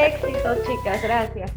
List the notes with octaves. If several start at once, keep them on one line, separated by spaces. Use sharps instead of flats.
C5
C#5
E5
A4
B5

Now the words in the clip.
Éxito, chicas. Gracias.